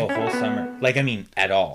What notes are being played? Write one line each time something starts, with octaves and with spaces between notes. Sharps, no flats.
C#4
E4
A4
F#4
B3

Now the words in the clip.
go a whole summer. Like I mean, at all.